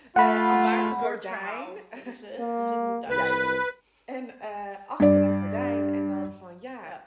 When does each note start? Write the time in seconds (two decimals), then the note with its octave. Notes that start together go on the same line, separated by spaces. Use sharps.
0.16 A3 F4 F#5 B5
2.39 A#3
3.10 C2 B4
5.00 G2 D5